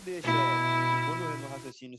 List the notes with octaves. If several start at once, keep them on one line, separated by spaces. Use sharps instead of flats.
B2 E4